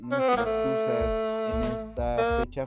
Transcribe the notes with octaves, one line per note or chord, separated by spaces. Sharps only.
C#4
C4
B3
A#3
A3
A#3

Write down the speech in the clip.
nuestras Tuzas en esta fecha